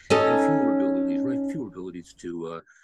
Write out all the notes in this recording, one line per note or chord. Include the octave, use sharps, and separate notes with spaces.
C#4 D#4 A4